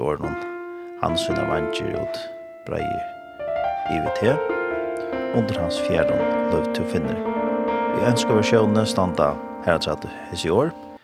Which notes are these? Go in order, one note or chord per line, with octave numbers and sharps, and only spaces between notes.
F4
E4
F4
A4
E5
F5
D5
E5
F5
G5
F5
C5
A#4
A4
F4
E4
C4
C4
D4
D4
D4
C4
A#3
A3
A#3
D4
C4
A#3
D4
C4
A#3
C4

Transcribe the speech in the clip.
åren hans synnen vandjer ut breier i VT under hans fjæren løvd til finner i enske versjonene standa her at his i år.